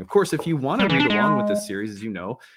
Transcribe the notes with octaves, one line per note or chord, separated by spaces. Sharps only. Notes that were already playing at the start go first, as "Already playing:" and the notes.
G3
E3
D4
G#3